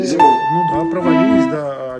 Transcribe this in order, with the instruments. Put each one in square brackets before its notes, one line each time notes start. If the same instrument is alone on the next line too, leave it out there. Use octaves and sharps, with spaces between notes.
[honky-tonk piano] A5
[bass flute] E4
[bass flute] C4 [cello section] E4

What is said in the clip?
Зимой. Ну да, провалились, да.